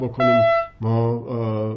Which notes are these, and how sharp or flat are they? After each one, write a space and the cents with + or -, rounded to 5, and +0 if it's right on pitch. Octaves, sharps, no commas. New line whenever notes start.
E5 +25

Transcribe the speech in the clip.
بکنیم ما